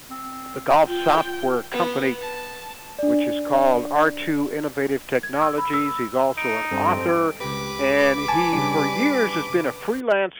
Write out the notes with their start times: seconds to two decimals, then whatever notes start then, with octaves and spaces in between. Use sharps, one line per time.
0.10 C4
0.88 F4 G5
1.72 B3
2.21 A5
2.99 D4 D5
5.23 G#6
5.42 E6
5.58 B5
5.73 E6
6.38 D#4 D7
6.71 G2 C4 A4
7.41 C#2 G4 B4 D6
8.28 G#5 A5
8.53 C#3 G3 D4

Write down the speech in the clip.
the golf software company which is called R2 Innovative Technologies. He's also an author, and he, for years, has been a freelance